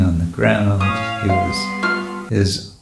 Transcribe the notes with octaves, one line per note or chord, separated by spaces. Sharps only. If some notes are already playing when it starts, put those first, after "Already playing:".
A2 C#4 F5 D#6
G3 B3 F5 C6
A3 F4 F6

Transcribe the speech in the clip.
on the ground. He was, his